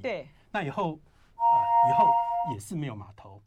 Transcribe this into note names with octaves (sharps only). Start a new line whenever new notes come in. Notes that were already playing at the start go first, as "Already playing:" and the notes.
F5 A#5